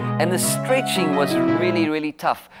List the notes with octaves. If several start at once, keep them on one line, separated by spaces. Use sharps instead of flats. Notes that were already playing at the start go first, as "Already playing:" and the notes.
Already playing: B2 G#3 D#5
C#3 G#3 E5
F#5
C#3 F#3 E5
D#5
E4
A#2 G#3 E4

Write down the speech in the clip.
And the stretching was really, really tough.